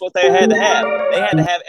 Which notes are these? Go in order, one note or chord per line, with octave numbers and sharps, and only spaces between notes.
G4
A3
A#5
F5
D5
C#5
F#5
D#3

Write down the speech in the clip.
what they had to have? They had to have